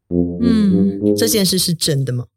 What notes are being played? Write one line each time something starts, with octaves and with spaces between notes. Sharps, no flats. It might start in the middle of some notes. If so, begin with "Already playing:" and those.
F2
F2
G2
G#2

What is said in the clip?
嗯，这件事是真的吗？